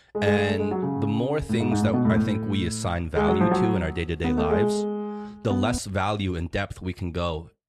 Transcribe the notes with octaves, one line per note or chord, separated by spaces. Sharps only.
G#3
G#3
G#3
A3
G#3
F#3
C#3
A2
G#2
G#2
A2
B2
A2
A2
G#3
F#3
F3
F#3
B3
A3
G#3
B3